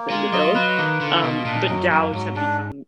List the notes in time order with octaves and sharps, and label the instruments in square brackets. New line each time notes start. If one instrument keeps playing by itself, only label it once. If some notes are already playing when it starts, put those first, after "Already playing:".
Already playing: [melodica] A#3
[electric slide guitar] G#3 [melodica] F4
[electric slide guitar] F#3 [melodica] D#5
[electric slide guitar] F#3 [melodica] B4
[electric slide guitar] D#3 [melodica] A#3
[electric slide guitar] D3 [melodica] F4
[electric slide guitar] B2 [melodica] D#5
[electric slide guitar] A#2 [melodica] D4
[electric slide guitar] F#2 [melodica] F#3
[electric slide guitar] F#2 [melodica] A#3
[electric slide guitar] G#2 [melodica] F#3
[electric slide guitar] G#2 [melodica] D4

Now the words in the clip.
thing to build. Um, but DAOs have become